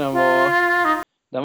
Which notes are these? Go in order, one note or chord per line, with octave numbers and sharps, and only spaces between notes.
F4
D#4